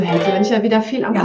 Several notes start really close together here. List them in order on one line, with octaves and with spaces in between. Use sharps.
A#4 D5 C5 F#5 G5